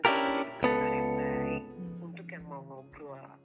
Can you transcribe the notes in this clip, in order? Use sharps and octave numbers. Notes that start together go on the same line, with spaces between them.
C#4 D4 E4 F4 G4 A#4
C#2 B3 A4